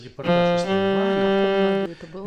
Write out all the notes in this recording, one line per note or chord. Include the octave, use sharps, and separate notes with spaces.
F3
G3